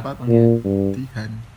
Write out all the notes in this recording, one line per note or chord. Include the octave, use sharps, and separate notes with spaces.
A#2
G2